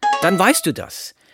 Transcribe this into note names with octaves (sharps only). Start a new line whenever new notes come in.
G#5
C#5
E5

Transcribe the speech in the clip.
dann weißt du das